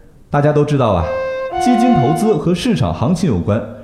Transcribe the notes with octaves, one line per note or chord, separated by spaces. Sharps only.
C5
F4 F#5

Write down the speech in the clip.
大家都知道啊。基金投资和市场行情有关，